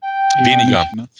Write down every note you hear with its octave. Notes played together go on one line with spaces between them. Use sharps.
G5